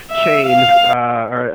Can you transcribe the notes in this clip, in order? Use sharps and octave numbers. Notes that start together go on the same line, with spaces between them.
E5
F5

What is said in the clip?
chain uh, or